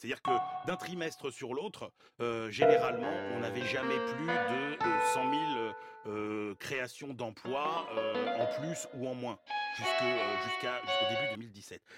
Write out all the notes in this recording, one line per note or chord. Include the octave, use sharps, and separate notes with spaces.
F#5 C#6
A#4 B4 E5 F5
G2
C5
A#3
A#3 B3 D5 F5
A4 B4
F#3
F#4
B5
C#5
B3
F5
D#5
G#5
F#4 E5
F#4
C#5 F#5